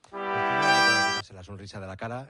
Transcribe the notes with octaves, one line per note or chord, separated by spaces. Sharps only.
G3 B3 E4 G4
G5